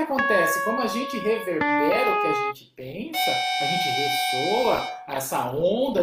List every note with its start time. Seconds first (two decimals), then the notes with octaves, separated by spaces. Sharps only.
0.19 C#5
1.61 D4
1.92 G#4
3.14 F#5 G5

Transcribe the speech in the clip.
acontece? Como a gente reverbera o que a gente pensa, a gente ressoa essa onda